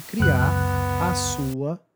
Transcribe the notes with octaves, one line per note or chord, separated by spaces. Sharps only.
C#2 F#2 B3 F#6